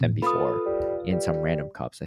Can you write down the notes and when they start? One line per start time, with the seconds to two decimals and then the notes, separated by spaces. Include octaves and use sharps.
0.22 F4 A4 B4 B5 D#6
0.66 G3
1.12 G3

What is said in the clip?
them mm-hmm. before in some random cups. I